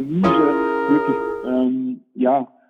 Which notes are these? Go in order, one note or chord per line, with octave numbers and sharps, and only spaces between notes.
C#4 E4 F4 G#4 A#4 D#6